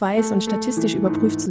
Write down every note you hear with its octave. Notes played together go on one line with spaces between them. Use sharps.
A3
A3
E3
G#2